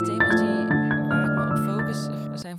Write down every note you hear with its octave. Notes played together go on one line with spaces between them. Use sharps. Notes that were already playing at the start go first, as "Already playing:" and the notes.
Already playing: A2 F3 A3 E6
A6
A2 F3 A3 G#6
D3 A3 A6
G#6
D3 A3 F6
F6
D6
D3 F3 A3 E6
A6